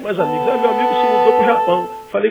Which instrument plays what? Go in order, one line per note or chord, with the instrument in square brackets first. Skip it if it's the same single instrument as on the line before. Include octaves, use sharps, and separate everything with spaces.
[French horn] B3 [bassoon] A4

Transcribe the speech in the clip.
mais amigos. Ah, meu amigo se mudou para o Japão. Falei